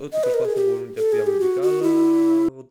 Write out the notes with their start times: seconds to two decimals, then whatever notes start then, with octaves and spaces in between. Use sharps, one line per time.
0.13 D#5
0.24 B4
0.34 A#4
0.45 G#4
0.56 G4
0.98 A4
1.12 G#4
1.27 G4
1.40 F#4
1.62 F#4
1.83 E4